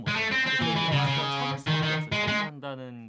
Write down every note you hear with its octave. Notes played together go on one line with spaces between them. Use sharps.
G#3
A3
C4
C4
E3
E3
C#3
C#3
D#3
D#3
G#3
G#3